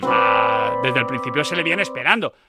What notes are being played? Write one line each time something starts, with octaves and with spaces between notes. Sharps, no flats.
C4 B4 D5